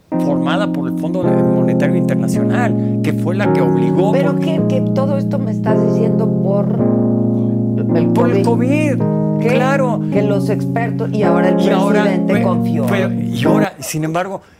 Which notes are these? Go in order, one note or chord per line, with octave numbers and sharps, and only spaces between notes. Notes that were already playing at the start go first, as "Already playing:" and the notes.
F3 C4 D#4
C3 F3 G#3 C4
A#2 G#3 C#4
D#3 F#3 C#4
A#2 F3 G#3 D#4
C3 F3 G#3
A#2 G#3 C4
A#2 F3 C4 D#4
D#3 G#3 D#4
C3 F#3 C#4
F3 G#3 C#4
A#2 F#3 A#3
D#3 G#3 C4 D#4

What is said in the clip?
formadas por el Fondo Monetario Internacional, que fue la que obligó... Pero que, que todo esto me estás diciendo por el por el COVID. Que- Claro. Que los expertos y ahora el Y presidente confió. pero- y ahora, sin embargo,